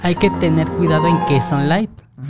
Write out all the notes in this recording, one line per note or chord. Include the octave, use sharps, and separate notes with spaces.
F2 A#5
F2
A#3
G3
G1 C6
A#5
F3
G#5
F3 G#5
F3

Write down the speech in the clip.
hay que tener cuidado en qué son light,